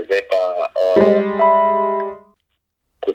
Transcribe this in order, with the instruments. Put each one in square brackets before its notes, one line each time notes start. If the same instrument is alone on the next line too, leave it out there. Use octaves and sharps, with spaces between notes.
[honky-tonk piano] G3 G#3
[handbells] E5 B5